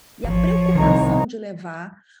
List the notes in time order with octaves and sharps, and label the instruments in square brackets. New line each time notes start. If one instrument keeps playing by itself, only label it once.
[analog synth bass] A1 [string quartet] F3 C#5
[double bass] C2 D#4 [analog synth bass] D#3